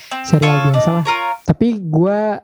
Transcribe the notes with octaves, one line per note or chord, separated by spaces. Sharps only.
C4
F4 A4 C#5
D4 D#5
F4 A#4 C#5